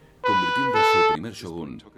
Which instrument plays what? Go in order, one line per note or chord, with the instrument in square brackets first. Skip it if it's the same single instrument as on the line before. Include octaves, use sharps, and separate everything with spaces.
[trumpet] B4
A4